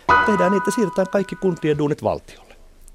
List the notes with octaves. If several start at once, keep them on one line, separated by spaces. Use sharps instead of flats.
B5 D#6 F#6